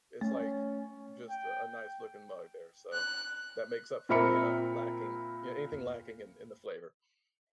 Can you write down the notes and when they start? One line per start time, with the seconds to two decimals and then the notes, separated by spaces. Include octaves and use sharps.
0.21 A3 C#4
1.30 G5
2.93 F#6
4.09 A#2 C4 A#4 E5 B5 C#7